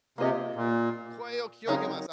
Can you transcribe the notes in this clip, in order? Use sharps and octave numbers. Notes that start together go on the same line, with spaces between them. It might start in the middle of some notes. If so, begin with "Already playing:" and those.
C3 A#3 F4 G#4 C5 D#5
A#2
C#3 F#3 C4 D#4 A#4 C#5